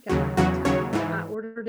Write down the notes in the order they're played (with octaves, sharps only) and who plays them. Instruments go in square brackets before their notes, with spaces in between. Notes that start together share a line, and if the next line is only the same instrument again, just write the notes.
[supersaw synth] D#2 C#3 F#3
E2 C#3 F#3 F#4
D#2 C#3 F#3 C#5
G#2 E3